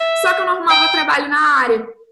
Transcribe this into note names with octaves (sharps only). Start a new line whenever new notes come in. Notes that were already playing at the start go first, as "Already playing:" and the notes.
Already playing: E5
G5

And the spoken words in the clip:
Só que eu não arrumava trabalho na área.